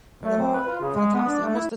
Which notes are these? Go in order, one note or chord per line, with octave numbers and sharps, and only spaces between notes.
A3
C4
B4
F4
C#3
G#3
B3
D4
A3
E4